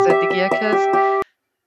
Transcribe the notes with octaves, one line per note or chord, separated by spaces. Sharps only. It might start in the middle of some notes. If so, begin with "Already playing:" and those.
Already playing: G4
E5
E5
E5
G4
G4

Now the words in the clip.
az eddigiekhez.